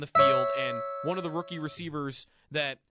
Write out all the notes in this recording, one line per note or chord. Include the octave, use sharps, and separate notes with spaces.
C#5 E5